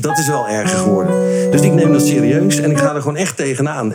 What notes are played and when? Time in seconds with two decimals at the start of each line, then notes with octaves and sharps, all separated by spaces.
0.09 G#5
0.64 F#3
1.08 B4
1.52 D3
1.84 D5
2.75 C#4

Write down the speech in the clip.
Dat is wel erger geworden. Dus ik neem dat serieus en ik ga er gewoon echt tegenaan.